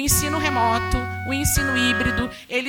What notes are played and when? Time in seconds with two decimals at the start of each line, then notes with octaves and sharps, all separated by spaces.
0.11 F#2 G3 A#3 F#4 F#5
1.56 F#3 D#5 G#6